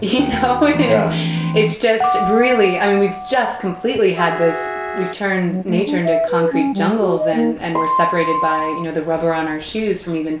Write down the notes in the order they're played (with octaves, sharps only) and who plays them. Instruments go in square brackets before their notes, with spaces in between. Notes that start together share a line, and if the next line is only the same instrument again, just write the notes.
[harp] D#2 F#4 G5
E3 F3 A3 A#3 C4 D4
B3 C4
[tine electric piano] F#5 D6
[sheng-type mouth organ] F#4 G#4 E5
[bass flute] F#3
A3
D4
E5
B4
C#4
G3
F#4
D#5
A#3
[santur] C6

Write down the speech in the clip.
you know and Yeah. it's just really i mean we've just completely had this we've turned nature into concrete jungles and and we're separated by you know the rubber on our shoes from even